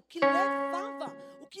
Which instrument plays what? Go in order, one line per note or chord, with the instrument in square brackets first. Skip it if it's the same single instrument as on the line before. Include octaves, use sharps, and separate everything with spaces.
[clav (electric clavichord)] C#4 C#5